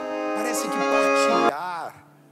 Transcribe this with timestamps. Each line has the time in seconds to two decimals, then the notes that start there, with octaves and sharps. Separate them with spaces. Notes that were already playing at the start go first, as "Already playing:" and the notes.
Already playing: C4 D#4 G#4
0.55 C#4 G#4 C#5
0.80 F5
0.93 D#5
1.30 A#3 F4 G#4 F5